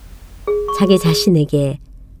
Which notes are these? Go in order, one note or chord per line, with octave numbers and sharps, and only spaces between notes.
G#4
C#6
G#4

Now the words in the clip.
자기 자신에게